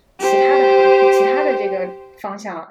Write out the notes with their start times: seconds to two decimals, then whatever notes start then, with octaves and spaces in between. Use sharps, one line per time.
0.20 G4 C5